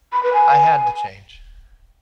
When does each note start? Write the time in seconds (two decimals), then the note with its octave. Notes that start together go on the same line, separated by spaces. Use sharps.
0.13 B5
0.23 B4
0.33 G#5